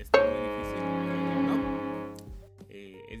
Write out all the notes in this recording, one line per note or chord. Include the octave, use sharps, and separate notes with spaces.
G#2 C5 C#5
F3 C#4